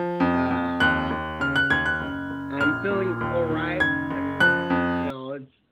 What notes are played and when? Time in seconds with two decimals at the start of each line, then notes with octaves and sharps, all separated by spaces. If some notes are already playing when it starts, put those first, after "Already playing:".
Already playing: F3
0.20 F2
0.51 F2
0.80 D#2 F#6
1.11 D#2
1.40 C#3 F6
1.56 F#6
1.70 D#2 G#6
1.86 F#6
2.01 F#1
2.30 F#1
2.61 A#1 F6
2.91 A#2
3.21 D#2
3.50 D#3
3.80 F#1 G#6
4.11 F#1
4.40 F3 F#6
4.70 F2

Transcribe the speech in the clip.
Uh, I'm feeling all right. I mean, you know, it's